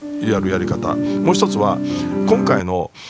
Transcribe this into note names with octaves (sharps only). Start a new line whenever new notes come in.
D4
G3
A#2
A#2
D4
G3
G3
C3
D4
F2
G3
C3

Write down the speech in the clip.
やるやり方。もう一つは今回の、